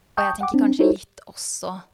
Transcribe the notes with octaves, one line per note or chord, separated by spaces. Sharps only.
G5 A5 C#6 D#6 G6
F#5 G5 D6
C4 D4
D#4 E4 F#4 A4 C5 C#5